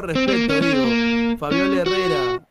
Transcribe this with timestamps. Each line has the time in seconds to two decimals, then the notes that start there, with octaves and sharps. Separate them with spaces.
0.15 C4
0.28 C4
0.33 A#3
0.49 C#4
0.62 C#4
0.73 C4
0.84 A#3
1.52 C#4
1.86 F#4